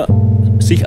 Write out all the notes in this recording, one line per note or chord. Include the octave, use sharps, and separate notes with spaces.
G2 A#2 A3